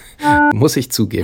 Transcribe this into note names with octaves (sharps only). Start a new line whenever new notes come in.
D4